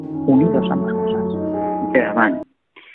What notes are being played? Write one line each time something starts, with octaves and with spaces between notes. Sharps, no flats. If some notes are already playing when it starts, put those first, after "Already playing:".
Already playing: D#3 C#4
C#4
A3
F#3
A3
A3
F#3
D#4
G#4
D#4
D#4
E4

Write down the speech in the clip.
unidos ambas cosas. De la mano.